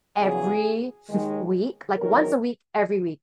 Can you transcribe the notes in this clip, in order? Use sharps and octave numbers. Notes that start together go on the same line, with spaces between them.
E2 C#3 F#3 G#4
D#2 D#3 G#3
E2 D#3 F#3 A#4